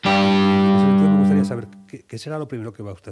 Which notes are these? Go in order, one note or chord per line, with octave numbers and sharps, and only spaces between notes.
G2 G4